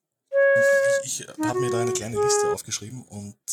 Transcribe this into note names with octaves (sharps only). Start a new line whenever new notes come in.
C#5
D#4
F#4
G#4